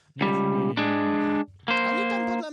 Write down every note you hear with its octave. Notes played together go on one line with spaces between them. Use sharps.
C#2 G3
G#3 D4
A#3 C5